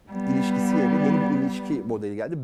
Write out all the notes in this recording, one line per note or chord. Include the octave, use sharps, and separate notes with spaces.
G3 B3